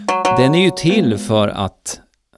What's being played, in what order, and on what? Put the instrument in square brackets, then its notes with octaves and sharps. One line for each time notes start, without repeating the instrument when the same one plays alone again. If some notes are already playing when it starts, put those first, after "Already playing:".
Already playing: [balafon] G#3
[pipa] F#3
F#3
[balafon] G#3 B3 F4 B4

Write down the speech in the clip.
den är ju till för att